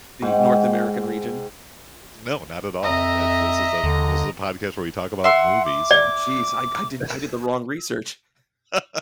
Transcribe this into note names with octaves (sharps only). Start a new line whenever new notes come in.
G#2 F#5 G5
F2 D#5 E5 A#5
D#2 D3
E5 F#5 C6
D6
D5